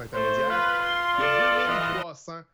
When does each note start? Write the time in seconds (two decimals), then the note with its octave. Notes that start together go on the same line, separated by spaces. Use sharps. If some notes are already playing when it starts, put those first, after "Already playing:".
0.14 A3 C5
0.49 F4 B4
0.82 C6
1.17 A4 D5
1.67 E3 D#5